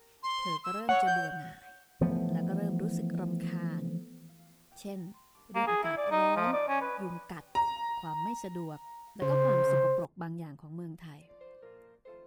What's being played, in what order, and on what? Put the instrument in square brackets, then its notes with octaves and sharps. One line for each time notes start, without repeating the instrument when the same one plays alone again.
[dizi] C6
E6
[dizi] C#5 [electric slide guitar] F#5
[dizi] G6
[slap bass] E3 F3 A3 B3
[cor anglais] A#3
G#4
E4
D5
D#4
F3
D5
C#4
B4
[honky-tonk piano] A#5
[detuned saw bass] C#3 [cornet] C5